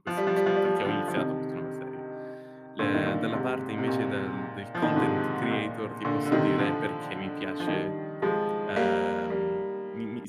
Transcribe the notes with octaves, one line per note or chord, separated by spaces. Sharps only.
F3
G3
F3
G3
F3
G3
F3
G3
D3 F3
F3
C3 D#3
A#2 D3
D#3
A#2 D3
G#2 C3
C3
A#2
F3
D#3
D3
G#2 C3
C3
A#2
A#2 D3
D3
C3 D#3
D3 F3
F3
D#3 G3
F3 G#3
G3 A#3
G3 A#3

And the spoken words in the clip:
questo, perché ho iniziato questa nuova serie. Le, dalla parte invece del, del, content creator ti posso dire perché mi piace, um, mi, mi,